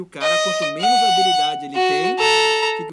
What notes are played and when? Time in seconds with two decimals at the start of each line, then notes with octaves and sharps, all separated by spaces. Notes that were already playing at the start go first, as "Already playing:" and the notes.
0.22 D#5
0.80 F#5
1.76 F#4
2.18 A4 A#5